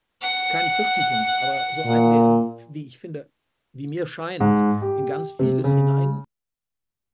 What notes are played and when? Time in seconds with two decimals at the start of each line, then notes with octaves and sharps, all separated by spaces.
0.22 F#5
1.86 A#2
4.40 G#2
4.82 G4
5.39 C3
5.64 C#3